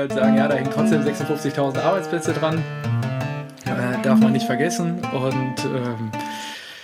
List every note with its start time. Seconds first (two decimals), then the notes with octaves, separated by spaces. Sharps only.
0.10 A3
0.23 C4
0.37 C4
0.51 A#3
0.65 A3
0.78 F#3
0.92 D#3
1.06 F#3
1.20 D#3
1.75 D#3
2.25 D#3
2.29 D3
2.52 D#3
2.57 D3
2.84 A#2
3.03 C3
3.21 D3
3.66 G3
3.93 A3
4.21 A#3
5.03 C4
5.31 D4
5.58 D4
6.13 D4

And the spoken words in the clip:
halt sagen, ja, da hängen trotzdem 56.000 Arbeitsplätze dran. Ja. Äh, darf man nicht vergessen. Und ähm,